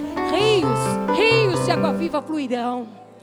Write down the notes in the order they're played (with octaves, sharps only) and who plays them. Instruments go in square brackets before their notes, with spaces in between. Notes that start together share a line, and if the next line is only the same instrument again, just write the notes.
[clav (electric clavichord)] D4 [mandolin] F#4
[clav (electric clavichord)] C3
[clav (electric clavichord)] C3 [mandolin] A4
[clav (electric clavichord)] G3
[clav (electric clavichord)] D4 [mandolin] B4
[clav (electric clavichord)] C3
[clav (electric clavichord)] C3 [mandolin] B4
[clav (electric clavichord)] G3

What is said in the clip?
rios, rios de água viva fluirão.